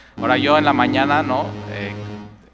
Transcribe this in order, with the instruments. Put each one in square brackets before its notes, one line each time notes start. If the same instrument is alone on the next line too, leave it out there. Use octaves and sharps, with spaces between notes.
[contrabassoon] G1 [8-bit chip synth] G#2